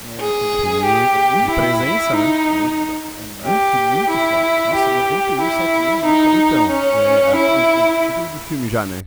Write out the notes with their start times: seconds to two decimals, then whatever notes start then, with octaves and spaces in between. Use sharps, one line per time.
0.20 G#4
0.86 G4
1.50 E4
2.15 D#4
3.46 G4
4.10 E4
4.75 G4
5.41 E4
6.05 D#4
6.70 C#4
7.36 E4